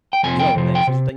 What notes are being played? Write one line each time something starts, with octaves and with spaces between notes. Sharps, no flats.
G5
F2 C3 F3 G#5
G5
F2 C3 F3
G5
C3